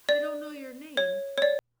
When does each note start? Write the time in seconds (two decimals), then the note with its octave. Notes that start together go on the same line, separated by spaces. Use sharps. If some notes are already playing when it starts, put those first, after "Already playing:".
0.09 D5
0.97 C#5
1.38 C#5
1.42 D5